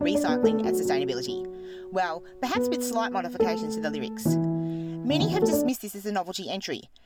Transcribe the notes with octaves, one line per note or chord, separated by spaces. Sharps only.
D4 D5
D4 D5
B3 B4
A3 A4
F#3 F#4
F#3 F#4
F#3 F#4
B3 B4
A3 A4
E3 E4
D3 D4
E3 E4
F#3 F#4
A3 A4
D4 D5